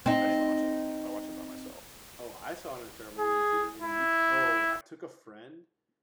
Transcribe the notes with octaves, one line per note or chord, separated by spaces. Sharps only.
C4 D#4
G#4
E4